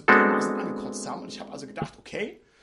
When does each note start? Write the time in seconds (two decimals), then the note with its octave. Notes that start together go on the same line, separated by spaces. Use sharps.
0.08 G#3 B3 C4 D4 F#4 A4